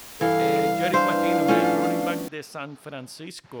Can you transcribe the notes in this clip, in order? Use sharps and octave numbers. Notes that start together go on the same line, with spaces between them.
G2 E3 A4 F5
E3 D4 C5 E5 F5
F3 A3 B3 C#4